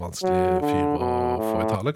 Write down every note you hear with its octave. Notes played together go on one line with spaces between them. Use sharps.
F#3
D3
B2
A2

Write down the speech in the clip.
vanskelig fyr å få i tale.